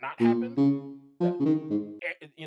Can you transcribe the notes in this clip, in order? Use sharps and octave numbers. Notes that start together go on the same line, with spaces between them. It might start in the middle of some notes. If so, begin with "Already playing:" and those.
A#2
C#3
F3
C#3
D#3
G#2